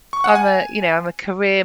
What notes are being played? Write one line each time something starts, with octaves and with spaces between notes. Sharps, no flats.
C#6
F#5
G#5